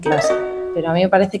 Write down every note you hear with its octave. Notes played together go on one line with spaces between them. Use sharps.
D#4
C#5
E5
D#5
F#4